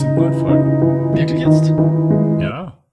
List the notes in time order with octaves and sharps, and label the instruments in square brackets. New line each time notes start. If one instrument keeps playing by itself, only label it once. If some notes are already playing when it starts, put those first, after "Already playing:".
Already playing: [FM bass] C#3 [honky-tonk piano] D#4
[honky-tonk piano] E3
[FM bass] C#3 [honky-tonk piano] D#4
[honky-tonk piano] E3
[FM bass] D#3 [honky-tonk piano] E3
[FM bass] D#3 [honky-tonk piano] D#4
[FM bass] D#3 [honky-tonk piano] E3
[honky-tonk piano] G#3